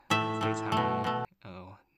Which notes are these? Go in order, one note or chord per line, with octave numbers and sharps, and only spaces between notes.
A2 A3 E5
A2 A3
B2 A3
B2 A3